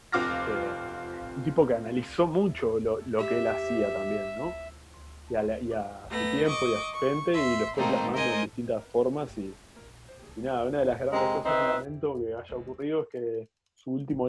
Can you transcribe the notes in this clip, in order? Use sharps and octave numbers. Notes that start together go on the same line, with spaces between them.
F1 C4 F4 D6 F6 A#6
G4 E5
A3 B3 A#6
D#5 C#6 D6
C#6
E5 C6
G#2 D#3 A3 A#3 C4 D#4
A#4 C5 D#5 G#5
C3 G#3 A#3 A#5
C4 D#4 B4 E5